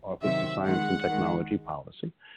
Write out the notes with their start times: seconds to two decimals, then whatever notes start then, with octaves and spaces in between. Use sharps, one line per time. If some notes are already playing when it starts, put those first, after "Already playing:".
0.23 C3 D#3 F#3 E5
0.66 D#3 G#3 F#5
1.09 D#3 G#3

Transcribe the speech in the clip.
Office of Science and Technology Policy.